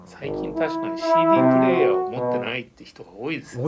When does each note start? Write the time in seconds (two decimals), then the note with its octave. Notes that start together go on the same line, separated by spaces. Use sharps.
0.23 G#1
0.56 E4
1.00 E4
1.36 C3
1.71 F#4
2.17 B2